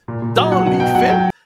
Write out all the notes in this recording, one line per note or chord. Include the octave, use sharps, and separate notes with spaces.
A#2
A#2
F#3
F#3 F#5
B2 F#5
B2 G5
F#3 F#5
F#3 G5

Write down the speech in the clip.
Dans les faits,